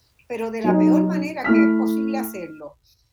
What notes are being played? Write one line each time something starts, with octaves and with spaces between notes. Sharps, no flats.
B1 D#4
A3 E4 F6 B6